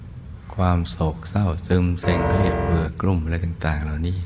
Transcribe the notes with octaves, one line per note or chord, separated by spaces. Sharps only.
F1 C2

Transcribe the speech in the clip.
ความโศกเศร้าซึมเซ็งเครียดเบื่อกลุ่มอะไรต่าง ๆ เหล่านี้